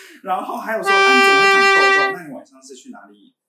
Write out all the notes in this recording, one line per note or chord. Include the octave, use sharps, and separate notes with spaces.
G4